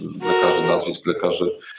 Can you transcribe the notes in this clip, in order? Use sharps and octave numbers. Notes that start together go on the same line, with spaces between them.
F#4 A#4